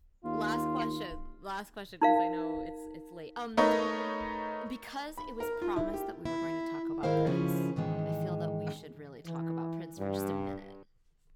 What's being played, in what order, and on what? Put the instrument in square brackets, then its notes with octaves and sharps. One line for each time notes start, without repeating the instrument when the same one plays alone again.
[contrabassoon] D#2 [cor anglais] F4
[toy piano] D#4 A#4 F5
[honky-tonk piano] A3 D#4 A#4 B4 C#5 D#5
[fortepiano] B5
A#4
F4
E4
G4
[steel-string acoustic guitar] E4
G#2 D#3 E4 A#4 C5 F5
C#3 F3 C#4 E4
G#2 D#3 E3 G#3
[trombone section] E3
G2